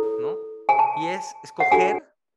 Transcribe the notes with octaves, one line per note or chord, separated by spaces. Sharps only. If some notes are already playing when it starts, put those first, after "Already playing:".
Already playing: E4 A4 C#5
G#5
A5
F#5
D4 F#4 A4 G#5